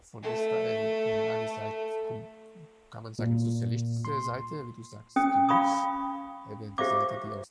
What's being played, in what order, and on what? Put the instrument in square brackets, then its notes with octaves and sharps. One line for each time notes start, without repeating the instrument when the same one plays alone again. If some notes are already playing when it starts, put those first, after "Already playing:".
[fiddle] A3 A4
[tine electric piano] A#2
C6
[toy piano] C#4 G5 D#6
F5 B5 C#6 D#6
G4 C5 E5 F5 D6